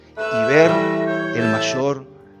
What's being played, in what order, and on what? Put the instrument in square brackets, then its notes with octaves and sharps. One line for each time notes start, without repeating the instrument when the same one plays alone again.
[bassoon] A3 [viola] B4 E5 [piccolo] F#6
[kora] E3 G3 [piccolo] A#6
[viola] C#5 [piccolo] G6
[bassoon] A2 [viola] E5 A5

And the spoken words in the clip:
y ver el mayor